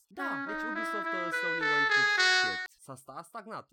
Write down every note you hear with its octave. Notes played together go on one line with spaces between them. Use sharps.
C#4
D#4
E4
E4
B4
A4
G#4
F#4